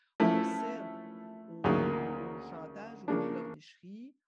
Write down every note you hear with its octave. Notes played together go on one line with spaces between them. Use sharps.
F3 A3 C#4 E4 A4
D2 C#3 F#3 A#3 D#4
C#3 F3 A#3 D4